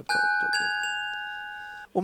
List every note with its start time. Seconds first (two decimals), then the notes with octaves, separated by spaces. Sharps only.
0.09 G#5 F#6 G6
0.53 G#6 F7
0.83 F7